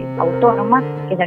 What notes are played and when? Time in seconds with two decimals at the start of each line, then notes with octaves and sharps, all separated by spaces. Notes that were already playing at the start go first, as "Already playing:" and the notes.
Already playing: C3 C5
0.17 A#4
0.25 C5
0.33 A#4
0.47 A#4
0.76 D3